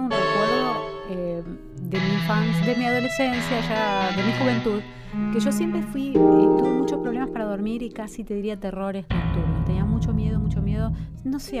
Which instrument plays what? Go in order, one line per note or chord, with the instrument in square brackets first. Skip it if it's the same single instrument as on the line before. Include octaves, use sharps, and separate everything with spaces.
[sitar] D#2 C3 E5 [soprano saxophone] A4 [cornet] C#5
[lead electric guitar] E3
E5
E2
B4
G3
B2
[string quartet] G#3
[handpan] F3 D#4 G4 G#4 A#4
[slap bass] D#1 A1 F2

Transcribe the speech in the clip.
a un recuerdo em, de mi infancia, de mi adolescencia, ya de mi juventud, que yo siempre fui, eh, tuve muchos problemas para dormir y casi te diría terrores nocturnos. Tenía mucho miedo, mucho miedo, no sé